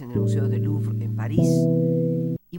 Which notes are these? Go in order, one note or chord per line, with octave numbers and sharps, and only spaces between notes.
A2 G3 D4
C3 E3 B3